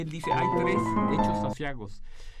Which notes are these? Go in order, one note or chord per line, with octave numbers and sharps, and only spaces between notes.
B5
C3 A5
B5
F3 B3 B5
C6
A2 C6
B5
G#3 C6
C4
B5
G#2 A5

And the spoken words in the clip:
él dice, hay tres hechos saciagos.